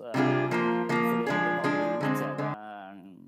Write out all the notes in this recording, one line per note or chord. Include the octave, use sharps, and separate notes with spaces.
C3 G3 D4 F4 G#4
F3 A#3 F4
F3 A#3 F4
F3 G#3 D4 G#4
F3 G#3 D4 G#4
D3 G#3 C4
D3 G#3